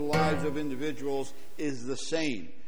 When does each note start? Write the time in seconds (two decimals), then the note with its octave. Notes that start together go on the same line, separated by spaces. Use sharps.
0.13 E2